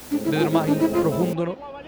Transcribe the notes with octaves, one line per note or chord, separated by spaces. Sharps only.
A2 G#3 C4 D4
E4
F4
E4
D4
E4
F4